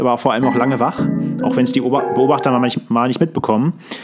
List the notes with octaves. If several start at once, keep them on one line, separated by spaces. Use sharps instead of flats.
G#3 C4 C#4 G#5 A5 B6
D3 F3 G#3 A#3 C#4 D#4
B3 C4 B4
F#4 G4 A#4 F5 G5 G#5
G5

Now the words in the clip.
aber vor allem auch lange wach, auch wenn es die Beobachter mal nicht, mitbekommen.